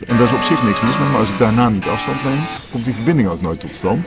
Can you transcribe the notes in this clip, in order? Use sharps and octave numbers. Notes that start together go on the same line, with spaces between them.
C#2 D4 C#5 D#5
B2 F#3 B3 G#4 A5
C#2 G2 G#3 E4 F6
A2 D4 G#5 D6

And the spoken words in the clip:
En daar is op zich niks mis mee. Maar als ik daarna niet afstand neem, komt die verbinding ook nooit tot stand.